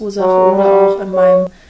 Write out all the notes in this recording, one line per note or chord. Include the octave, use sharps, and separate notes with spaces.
F#3
G3
C#5